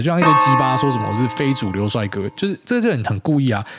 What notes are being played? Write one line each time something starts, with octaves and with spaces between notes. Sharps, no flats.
D#4 C5 A5 C#6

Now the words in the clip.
就像一堆鸡巴说什么我是非主流帅哥，就是这个就很很故意啊。